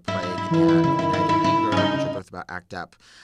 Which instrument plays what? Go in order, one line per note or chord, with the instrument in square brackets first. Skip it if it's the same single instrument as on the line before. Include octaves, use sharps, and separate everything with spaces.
[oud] E4
E4
E4
[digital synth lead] E3 [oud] E4
[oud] E4
[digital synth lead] C#3 [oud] E4
[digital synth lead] D#3
[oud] E4
E4
E4
E4
C#4
[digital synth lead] C#3 [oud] D#4
[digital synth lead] C#3